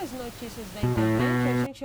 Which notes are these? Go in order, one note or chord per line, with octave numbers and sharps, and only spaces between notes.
B2
A2
B2